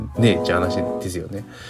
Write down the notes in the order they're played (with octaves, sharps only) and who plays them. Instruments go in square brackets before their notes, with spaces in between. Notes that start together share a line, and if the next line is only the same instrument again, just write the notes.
[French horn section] A#2 G#3 B3 G#4 B4 D#5